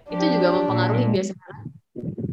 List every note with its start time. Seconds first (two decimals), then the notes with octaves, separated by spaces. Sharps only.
0.11 F3 D4 G4
0.70 A#2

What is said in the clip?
Itu juga mempengaruhi hmm. biasanya